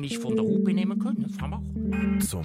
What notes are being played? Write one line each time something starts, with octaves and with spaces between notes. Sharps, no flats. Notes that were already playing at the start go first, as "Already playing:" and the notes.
A#3
A3
G3
A3
G3
A3
G3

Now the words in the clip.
nicht von der Hupe nehmen können. Das haben wir auch. Zum